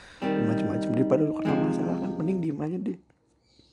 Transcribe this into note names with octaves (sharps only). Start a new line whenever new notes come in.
D#3 G3 C4 D#4
C3 F3 G#3 C4